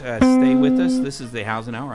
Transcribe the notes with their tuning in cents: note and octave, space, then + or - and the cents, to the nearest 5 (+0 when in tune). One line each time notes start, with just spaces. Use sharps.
C4 -35